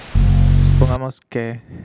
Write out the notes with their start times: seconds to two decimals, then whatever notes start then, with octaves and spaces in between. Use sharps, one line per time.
0.15 F#1